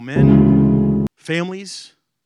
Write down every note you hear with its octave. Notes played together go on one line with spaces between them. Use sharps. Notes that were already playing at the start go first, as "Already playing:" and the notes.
D2 C#3 E3 G#3